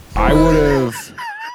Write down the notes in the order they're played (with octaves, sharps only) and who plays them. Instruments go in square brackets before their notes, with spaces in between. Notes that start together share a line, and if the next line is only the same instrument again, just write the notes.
[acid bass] E1 [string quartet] E4 B4 C5